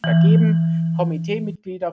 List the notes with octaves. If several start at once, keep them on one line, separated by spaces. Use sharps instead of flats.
E3